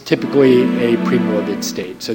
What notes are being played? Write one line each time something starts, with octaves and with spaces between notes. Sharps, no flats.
F#3 A3 B3 D4 E4